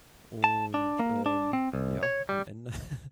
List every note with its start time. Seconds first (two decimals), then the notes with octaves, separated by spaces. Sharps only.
0.44 A5
0.74 D4
1.00 A#3
1.26 D4
1.53 C4
1.73 C2
2.03 C#5
2.29 G3